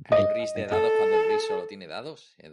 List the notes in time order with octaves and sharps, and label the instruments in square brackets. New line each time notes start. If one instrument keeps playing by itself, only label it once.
[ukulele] D#5
[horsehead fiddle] A4